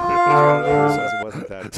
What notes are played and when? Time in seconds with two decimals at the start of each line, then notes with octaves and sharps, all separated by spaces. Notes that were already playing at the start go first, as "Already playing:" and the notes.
Already playing: F4
0.14 F5
0.26 D3
0.38 F5
0.63 D3 F5
0.87 F5